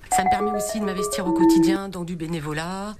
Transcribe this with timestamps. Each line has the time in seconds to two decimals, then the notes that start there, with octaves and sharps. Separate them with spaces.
0.12 F#5
0.26 F#5
0.40 G#4
0.54 D#5
0.69 E5
0.83 G#4
0.98 G#4
1.13 C#5
1.26 E4
1.40 E4
1.55 E4